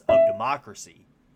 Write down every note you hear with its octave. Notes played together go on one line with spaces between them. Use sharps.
E5